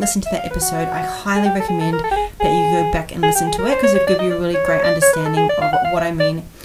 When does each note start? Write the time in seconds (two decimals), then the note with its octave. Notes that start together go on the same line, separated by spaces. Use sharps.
0.02 F5
0.26 E5
0.38 F5
0.51 B4
0.62 F#4
1.36 G#4
1.46 G4
1.60 A4
1.68 G#4
1.81 A4
1.93 A#4
2.04 A4
2.11 G4
2.16 G#4
2.40 G#4
3.23 G#4
3.35 G4
3.47 G#4
3.58 A#4
3.71 C5
3.83 C#5
3.95 C#5
4.07 D5
4.19 D#5
4.30 D5
4.54 C#5
4.66 C#5
4.84 D5
5.02 C#5
5.13 B4
5.26 A4
5.37 G#4
5.49 D5
5.61 F5
5.73 F#5
5.85 F5
5.96 E5
6.20 D5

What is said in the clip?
listened to that episode, I highly recommend that you go back and listen to it because it'll give you a really great understanding of what I mean